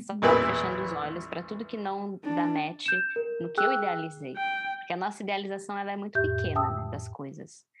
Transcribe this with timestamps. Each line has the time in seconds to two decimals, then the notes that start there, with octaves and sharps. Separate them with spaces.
0.22 A1 E2 A#2 E3 E4 B4
2.24 D4
2.86 G6 E7
3.16 A#4
3.57 G#4 G5 E6 F#6
4.37 G5
6.15 F2 A2 G4 E5 G6
6.55 E5 G5 A5 D#6 E6